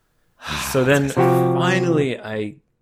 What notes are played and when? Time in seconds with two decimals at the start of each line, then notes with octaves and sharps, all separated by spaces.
1.17 C3 F3 F#4 G4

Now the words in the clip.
So then finally I